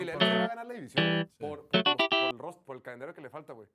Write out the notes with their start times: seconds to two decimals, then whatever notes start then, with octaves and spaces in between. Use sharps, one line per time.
0.21 F#3 A3
0.98 E3 G3
1.74 F#3 A3
1.86 D4 F#4
1.99 E4 G4
2.12 E4 G4